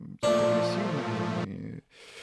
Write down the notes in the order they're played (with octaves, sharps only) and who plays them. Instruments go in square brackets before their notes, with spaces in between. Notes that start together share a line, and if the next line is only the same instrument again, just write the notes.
[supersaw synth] A#2 F3 A3 [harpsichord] D4